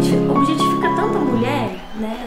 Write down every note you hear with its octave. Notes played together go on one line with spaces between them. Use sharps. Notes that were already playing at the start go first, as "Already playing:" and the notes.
Already playing: C#3 F3 G#3
F3 G#3
C#3 C#6
F3 G#3 C#6
C#3 B5
F3 G#3
A#2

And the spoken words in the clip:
objetifica tanta mulher, né?